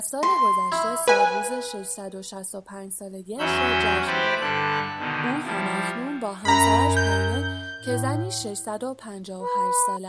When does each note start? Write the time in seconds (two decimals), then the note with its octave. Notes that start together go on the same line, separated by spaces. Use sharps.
0.23 C6
0.72 E4
1.08 B4 G#5
3.39 E2 F#3 C#4 E5 B5 G6
4.07 E4 G4 B4 C5 D5
4.41 G2 D3 A4 F#6
4.99 B2 D3 D#3
5.45 F3 G3 E4
6.45 F#2 A#5 B5
6.97 G6
7.81 A2
9.42 B4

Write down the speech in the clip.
سال گذشته سال روز 665 سالگیش را جشن گرفت. او همکنون با همسرش پرنل که زنی 658 ساله